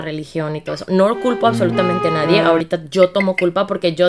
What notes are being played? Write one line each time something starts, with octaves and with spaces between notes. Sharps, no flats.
G4
A#2
G#4
E3